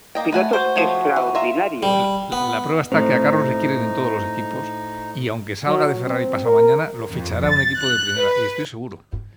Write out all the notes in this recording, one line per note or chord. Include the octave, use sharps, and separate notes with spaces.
A#3 D#5 G5
A3 B4 F#5 G#5
F#4 C5
F3 A3 C#5
E3
F4 E5 A#5
G3
B3
A2 A3 C4 D#4 C5
F#3
C4
A#4
F2
A6
F#6
B4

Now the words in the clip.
pilotos extraordinarios. La prueba está que a Carlos le quieren en todos los equipos y aunque salga de Ferrari pasado mañana, lo fichará un equipo de primera. Y estoy seguro.